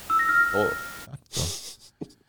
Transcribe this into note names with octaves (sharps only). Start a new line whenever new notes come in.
E6
A#6
F6